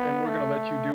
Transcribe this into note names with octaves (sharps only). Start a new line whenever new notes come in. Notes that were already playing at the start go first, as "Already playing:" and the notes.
Already playing: B3
A3